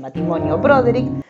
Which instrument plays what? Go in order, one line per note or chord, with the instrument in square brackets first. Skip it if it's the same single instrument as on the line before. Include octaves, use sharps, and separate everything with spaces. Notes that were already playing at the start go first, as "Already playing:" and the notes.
[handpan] F3 D#4 [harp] G4
[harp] C#2 G2 [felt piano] E5
[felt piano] A#1 C3